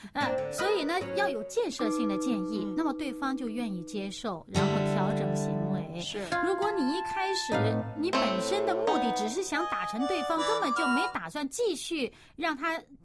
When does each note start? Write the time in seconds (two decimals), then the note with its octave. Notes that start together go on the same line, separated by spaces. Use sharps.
0.21 A#3 C4 D4
0.38 D3
0.59 A#4 B4 D#5
1.01 F#3 C#4
1.79 D#4 B4 D6
4.54 D3 G3 E4 A4
6.32 F4 C6 G#6
6.62 A5 B5
7.51 A2 C4 D#4 B4 D#5 F5
8.13 A2 A3 C4
8.87 B3 D#4
9.55 D#5 G#5
9.99 D5 F#5
10.37 E3 B4 D5
10.59 D6
10.76 F#4 B4 F6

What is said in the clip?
呃，所以呢，要有建设性的建议，那么对方就愿意接受，然后调整行为。是如果你一开始你本身的目的只是想打沉对方，根本就没打算继续让他